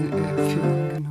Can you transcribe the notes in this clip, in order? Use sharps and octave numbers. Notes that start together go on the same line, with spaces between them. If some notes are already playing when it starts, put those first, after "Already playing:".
Already playing: D3
G2
D3
F3